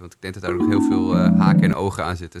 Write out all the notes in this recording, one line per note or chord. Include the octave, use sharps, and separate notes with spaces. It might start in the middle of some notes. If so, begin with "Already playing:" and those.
F4
A#3 D#4
C#4
A#3
F3
G#3
D#3
F3